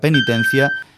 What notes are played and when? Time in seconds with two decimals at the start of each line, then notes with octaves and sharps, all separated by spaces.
0.14 G6